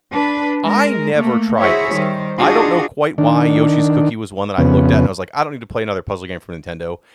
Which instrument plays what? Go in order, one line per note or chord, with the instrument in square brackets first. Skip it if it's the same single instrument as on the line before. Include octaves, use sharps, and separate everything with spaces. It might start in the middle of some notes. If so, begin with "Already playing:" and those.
[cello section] D4 B4
G#3 A#4
A3 A#3
E4 F#4 G#4 C5 C#5 E5
D#3 G3 C5
D4 D#4 F4 F#4 G#4
[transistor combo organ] D#3 D4
F2 C#3 B3